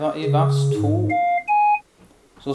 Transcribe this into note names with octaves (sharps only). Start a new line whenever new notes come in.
C#3
G#2
F5
G#5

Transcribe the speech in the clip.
var i vers 2. Så